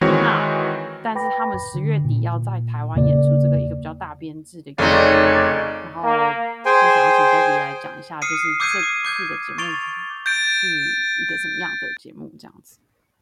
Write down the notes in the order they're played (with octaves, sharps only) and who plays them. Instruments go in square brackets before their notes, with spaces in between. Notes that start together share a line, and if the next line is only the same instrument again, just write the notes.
[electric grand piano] D#3 E3 G#3 C4 F#4 C#5
[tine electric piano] B4 G5 B5 D6 A#6
D3
A#2
E2 C#3 A#3 D5
[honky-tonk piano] F1 [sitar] C#3 D#4 [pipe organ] C#5 D5
[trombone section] A#3
[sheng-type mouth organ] G#4 C5 G5 G#5 C6
[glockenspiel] D#6 F6 C7 C#7 D#7
D6 E6 G6 G#6 C7 D#7
D6 D#7
D6 G6 G#6
C#6 A6 D7 F7 G7
[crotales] G6 A6 D7